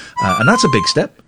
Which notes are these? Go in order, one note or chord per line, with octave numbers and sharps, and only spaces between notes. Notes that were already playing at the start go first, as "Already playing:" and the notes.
B5
D6
F6
C6